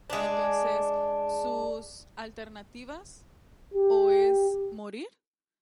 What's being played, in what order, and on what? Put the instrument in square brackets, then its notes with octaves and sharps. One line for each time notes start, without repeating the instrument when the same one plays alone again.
[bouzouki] G#3 D4
[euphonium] G4